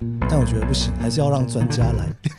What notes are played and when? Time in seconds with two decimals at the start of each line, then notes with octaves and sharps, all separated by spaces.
0.01 A#2
0.21 B1
0.41 A#2
0.61 B1
0.81 A#2
1.00 A#2
1.21 A#2
1.40 A#2
1.60 A#2 D#3
1.70 D3
1.80 B1 D#3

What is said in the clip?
但我觉得不行，还是要让专家来。